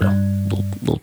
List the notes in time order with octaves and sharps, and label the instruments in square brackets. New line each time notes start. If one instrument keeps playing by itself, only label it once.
[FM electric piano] G2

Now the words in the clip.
know, a little, little